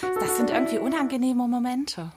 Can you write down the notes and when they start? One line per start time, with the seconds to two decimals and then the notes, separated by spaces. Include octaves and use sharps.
0.03 F#4
0.16 A4
0.28 F#4
0.40 D4
0.52 E4